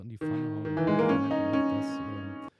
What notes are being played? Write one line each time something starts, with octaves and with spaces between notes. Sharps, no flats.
D#3
D#3
E3
G#3
A#3
C#4
D#4
C#4